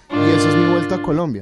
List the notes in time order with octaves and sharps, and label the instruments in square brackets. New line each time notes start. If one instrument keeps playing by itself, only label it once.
[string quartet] G#2 D#3 D4 F4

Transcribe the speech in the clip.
Y esa es mi vuelta a Colombia.